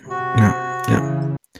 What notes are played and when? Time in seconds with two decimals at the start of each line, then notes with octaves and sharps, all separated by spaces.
0.10 C3 F#4
0.89 C#3 E3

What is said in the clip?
ja. Ja.